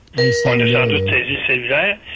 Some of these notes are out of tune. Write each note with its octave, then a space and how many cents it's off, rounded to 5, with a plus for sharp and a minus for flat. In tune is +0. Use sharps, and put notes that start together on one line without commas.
A#4 +35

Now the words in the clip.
Ah, On a sans doute saisi le cellulaire.